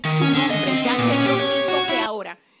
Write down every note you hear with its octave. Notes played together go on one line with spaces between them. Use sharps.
D#3
C#4
D3
D#5
C4
B3
A#2
C#4
G4
C#5
F#4
E4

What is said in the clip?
tu nombre, ya que Dios hizo que ahora,